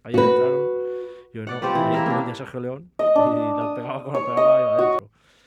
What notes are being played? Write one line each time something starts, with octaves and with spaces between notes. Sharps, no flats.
F#4 B4
D5 F#5
C4 F4 G4 B4
E3
A#3 E4 A#4 E5
A#3 D4
D#5
D4
D#6
C#5
D#5
F#4